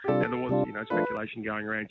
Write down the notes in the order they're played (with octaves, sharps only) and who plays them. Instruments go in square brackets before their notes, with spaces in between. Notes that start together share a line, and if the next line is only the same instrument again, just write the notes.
[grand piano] G4
[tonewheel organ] C3 G3 D4 F4 [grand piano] A4
[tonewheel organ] C3 G3 D4 F4
[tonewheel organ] F3 A3 D4 F4 [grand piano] B4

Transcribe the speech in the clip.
Now there was you know speculation going around.